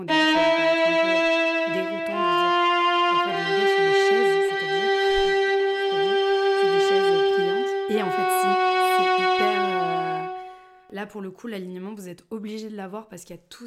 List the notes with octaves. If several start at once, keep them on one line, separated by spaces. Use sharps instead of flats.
D#4
E4
F4
G4
G4
G4
F#4